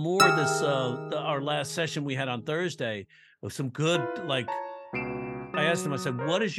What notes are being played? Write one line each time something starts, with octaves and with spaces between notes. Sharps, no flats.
D#3 D#4 G4 G#4 E5 G5 E6 F6
E4 F4 B4
C#5 A5 A#5
C#2 B2 C7 D7 E7
F#3 D#6 A6 E7
A#4 C5 C#5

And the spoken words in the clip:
more. This uh, the, our last session we had on Thursday of some good like. I asked him. I said, "What is